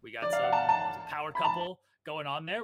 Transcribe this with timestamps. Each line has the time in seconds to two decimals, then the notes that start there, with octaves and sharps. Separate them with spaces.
0.22 D5
0.33 F5
0.43 F#5
0.52 A5
0.69 A5
1.35 B5
1.44 A5